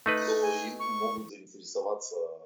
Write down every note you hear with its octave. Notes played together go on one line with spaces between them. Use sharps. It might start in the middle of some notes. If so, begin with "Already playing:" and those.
A3 D#4 B4
G#5
C#6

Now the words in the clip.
то им могут заинтересоваться,